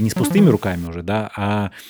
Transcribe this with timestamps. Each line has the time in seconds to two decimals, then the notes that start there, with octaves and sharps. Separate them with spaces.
0.16 F#3
0.23 D4
0.30 F3
0.37 E3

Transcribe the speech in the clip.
не с пустыми руками уже, да, а